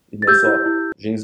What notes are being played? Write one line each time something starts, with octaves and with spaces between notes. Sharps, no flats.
A6
G4 E6 G6
E4
E4